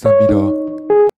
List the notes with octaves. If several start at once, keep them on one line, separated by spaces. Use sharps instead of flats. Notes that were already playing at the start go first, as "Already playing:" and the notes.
C#5
D#4
G#4